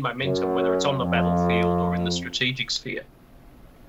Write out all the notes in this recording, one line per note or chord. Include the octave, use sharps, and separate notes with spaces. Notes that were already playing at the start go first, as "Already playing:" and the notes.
F#2
F2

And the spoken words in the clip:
momentum, whether it's on the battlefield or in the strategic sphere.